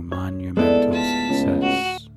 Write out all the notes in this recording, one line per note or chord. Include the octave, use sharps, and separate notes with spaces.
C#5
G#3 B3 E4 A4 B4 D5
F4 A5 B6
C#2
F#4